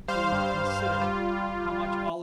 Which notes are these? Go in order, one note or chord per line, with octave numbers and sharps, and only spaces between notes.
G3 C5 F5
G2
G2
G2
G3 F4